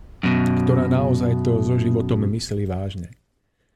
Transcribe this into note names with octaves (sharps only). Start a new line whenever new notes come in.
F#2 B2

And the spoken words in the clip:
ktorá naozaj to so životom myslí vážne.